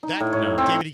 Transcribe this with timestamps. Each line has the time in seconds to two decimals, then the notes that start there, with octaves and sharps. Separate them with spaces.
0.03 D#4
0.20 A2
0.33 C#5
0.58 C4